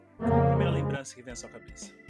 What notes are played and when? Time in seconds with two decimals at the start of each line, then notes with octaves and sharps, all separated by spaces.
0.22 F2 C#3 A#3
0.58 G#3